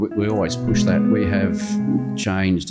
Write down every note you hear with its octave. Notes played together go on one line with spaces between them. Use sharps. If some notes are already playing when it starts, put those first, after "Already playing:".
E4
B3
B2
G#3
B3
B3
G#3
G#3
G#3
C3
G#3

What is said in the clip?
We, we always push that. We have changed.